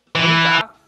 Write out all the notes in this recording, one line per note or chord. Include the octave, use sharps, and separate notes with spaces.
E3